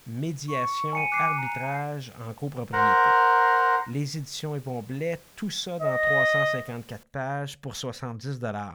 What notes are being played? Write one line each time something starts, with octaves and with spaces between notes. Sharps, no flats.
C#6
G#5 C#7 D#7
D6 F#6 C7
A#5
A#4 C5 F#5 A#5
D#5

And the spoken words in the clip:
médiation, arbitrage en copropriété. Les éditions Yvon Blais, tout ça dans 354 pages pour 70